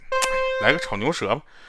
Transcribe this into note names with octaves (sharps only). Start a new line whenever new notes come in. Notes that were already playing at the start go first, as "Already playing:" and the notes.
C5